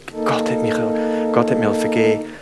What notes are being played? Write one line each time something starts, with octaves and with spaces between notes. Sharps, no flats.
A#3 D#4 A4